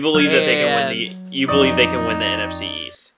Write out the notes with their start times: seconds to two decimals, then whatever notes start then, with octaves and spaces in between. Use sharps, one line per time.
0.15 F#3 F6 G#6
1.48 F2 D#4 D5 C#6 D#6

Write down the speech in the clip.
believe that they can win the? You believe they can win the NFC East?